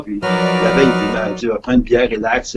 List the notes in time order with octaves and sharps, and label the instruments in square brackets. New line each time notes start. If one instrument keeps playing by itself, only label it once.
[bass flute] F3 [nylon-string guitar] F#3 [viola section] D#4 A#4 D5 [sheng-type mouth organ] F#4 B4 F6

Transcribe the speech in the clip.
Puis la veille, il dit, tu vas prendre une bière, relax.